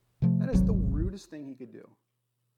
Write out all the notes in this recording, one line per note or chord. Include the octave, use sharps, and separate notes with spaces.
C3 F3 A3
D1 G#1 C3 F#3